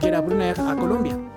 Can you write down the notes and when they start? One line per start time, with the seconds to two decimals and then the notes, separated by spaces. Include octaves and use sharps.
0.03 D#4
0.31 A4
0.58 C#4
0.77 B3